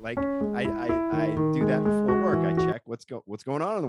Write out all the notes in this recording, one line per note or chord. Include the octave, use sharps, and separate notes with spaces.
C#4
G#3
E4
E4
D#3
D#3
G#3
G#3
F#4
E3
F#4